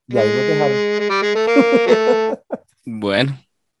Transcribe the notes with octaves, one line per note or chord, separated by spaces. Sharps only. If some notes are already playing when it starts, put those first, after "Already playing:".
G#3
G#3
G3
G#3
A3
A#3
F#3 A3